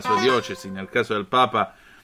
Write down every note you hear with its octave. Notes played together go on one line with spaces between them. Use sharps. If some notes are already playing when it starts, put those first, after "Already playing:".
B3
F#4
C5